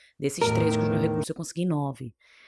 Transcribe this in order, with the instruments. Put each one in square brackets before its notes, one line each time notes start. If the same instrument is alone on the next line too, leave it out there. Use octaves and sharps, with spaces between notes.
[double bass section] E2 A2 D#3 [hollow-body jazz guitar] A#4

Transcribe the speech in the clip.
Desses 13 com os meus recursos eu consegui 9.